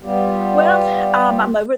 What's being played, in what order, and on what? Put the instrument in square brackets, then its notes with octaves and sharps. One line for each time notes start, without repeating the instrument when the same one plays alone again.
[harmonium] G3 B3 F4 G4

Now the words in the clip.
Well, um, I'm over